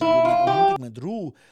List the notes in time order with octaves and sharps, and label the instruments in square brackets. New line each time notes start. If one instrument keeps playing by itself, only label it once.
[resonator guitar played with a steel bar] E4
F4
G4